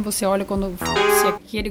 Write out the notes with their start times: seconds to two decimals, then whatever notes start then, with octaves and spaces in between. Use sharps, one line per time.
0.81 E2 A#5
0.96 G#3 G4 G#4